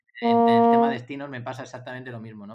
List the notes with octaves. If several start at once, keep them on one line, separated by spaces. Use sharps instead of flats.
A#3